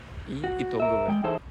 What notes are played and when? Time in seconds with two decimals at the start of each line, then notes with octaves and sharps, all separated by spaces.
0.44 F#4
0.80 A#4 E5
1.08 G#3 G5
1.24 E3 D#4 G#4 A4 C5 E5